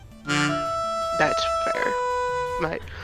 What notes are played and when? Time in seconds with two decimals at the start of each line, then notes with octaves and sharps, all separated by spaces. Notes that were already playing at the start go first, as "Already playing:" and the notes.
0.28 D3 F3 F6
0.49 E5
1.75 B4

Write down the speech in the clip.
That's fair. My